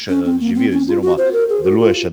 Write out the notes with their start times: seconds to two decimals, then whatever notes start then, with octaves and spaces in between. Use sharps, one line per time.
0.09 C#4
0.25 C4
0.41 A#3
0.55 C4
0.72 C#4
0.87 F4
1.02 F#4
1.18 C5
1.33 A#4
1.50 G#4
1.64 F#4
1.80 F4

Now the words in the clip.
še, živi oziroma deluje še